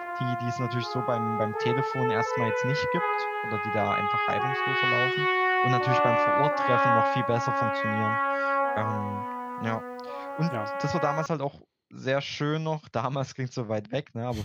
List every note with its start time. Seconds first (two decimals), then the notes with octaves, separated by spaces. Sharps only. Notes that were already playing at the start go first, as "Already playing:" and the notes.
Already playing: F4
0.82 G#4
1.53 A4
1.90 A4
2.25 B4
2.96 G#4
4.38 F#4
5.80 D4
6.51 C#4
7.23 C#4
8.64 B3
10.07 C#4